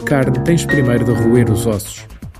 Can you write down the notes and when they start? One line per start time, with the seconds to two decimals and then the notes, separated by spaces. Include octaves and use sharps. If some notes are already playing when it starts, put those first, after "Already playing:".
Already playing: A#3
0.24 C#2
0.69 C#4 A#6
1.14 A#2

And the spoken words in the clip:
carne, tens primeiro de roer os ossos.